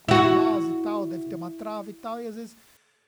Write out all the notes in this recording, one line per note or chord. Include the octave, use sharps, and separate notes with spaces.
E4 F#4